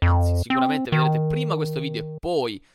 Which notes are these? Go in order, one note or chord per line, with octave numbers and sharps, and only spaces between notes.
F2
C4
D#3